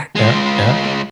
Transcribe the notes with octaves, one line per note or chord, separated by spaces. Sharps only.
G#3 F4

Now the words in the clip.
Yeah yeah.